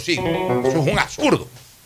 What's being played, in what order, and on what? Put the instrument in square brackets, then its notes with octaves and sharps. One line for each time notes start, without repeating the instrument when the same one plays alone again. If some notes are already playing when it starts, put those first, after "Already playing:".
[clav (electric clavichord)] F#3
E3
F#3
[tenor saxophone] B2
C3